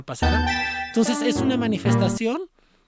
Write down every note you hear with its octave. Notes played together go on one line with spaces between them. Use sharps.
D#2 B3 A5 G6
G5 A6 B6 E7
D4
F#2 A2
A#2 G3 A#3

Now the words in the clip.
pasada. Entonces, es una manifestación